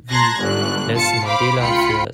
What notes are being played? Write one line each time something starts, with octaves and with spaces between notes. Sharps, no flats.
A5 A#5 C6 F#6 G#6 A#6
G1 G#2 D3 F#6
F4 A5 C#7
C5 F5 B5 D6
C#2 F4 G5 B5 C#7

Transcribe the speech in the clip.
wie Nelson Mandela für